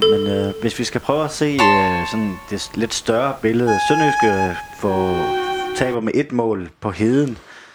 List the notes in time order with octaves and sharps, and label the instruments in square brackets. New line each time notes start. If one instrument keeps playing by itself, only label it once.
[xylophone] A4
[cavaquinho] C#5 A5 C6
[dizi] G#5
[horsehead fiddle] F#4 G5